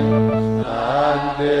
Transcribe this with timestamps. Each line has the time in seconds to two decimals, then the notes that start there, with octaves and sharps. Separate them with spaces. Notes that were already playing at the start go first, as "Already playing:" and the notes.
Already playing: A2 A3
0.11 D5
0.29 D5
0.32 A2 E5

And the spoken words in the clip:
ตัดเด